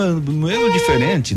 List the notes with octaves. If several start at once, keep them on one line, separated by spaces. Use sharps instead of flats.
A#4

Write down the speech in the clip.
meio diferentes.